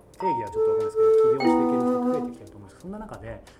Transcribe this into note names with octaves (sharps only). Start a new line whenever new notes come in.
A#5
A4
A4
B3 E4 G5